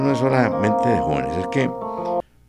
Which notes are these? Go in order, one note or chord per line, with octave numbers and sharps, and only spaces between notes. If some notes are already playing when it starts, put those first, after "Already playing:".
Already playing: D#4
C#4
C4
A#3
A3
F3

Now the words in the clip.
no es solamente de jóvenes, es que,